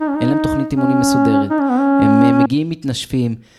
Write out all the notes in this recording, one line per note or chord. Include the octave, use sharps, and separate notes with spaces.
D#4
C#4
D#4
C#4
D#4
C#4
B3
C#4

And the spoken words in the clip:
אין להם תוכנית אימונים מסודרת. הם אה, מגיעים מתנשפים,